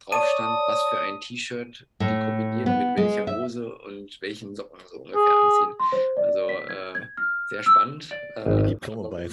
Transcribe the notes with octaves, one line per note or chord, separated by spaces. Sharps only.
C#5 D5 A5 D#6 D#7
A2
B3
G#3
E5
G#4
C6
C5
D5
B6
G#6
G#6
F6
E6
D5
G#1